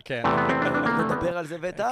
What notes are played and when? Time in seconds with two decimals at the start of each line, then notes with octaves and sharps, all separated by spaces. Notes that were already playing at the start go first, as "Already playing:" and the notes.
0.24 E2 C3 E3 A3
0.38 B3
0.50 C4
0.62 D4
0.74 D4
0.86 A#3
0.99 A3
1.11 B3